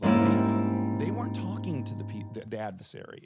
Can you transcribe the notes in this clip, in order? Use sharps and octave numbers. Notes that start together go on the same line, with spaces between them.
G#2 G3 A#3 C4 C#4 E4